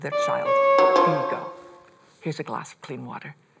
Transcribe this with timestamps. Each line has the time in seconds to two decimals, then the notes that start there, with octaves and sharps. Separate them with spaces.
0.12 D5
0.45 C#5
0.78 F#3
0.96 F3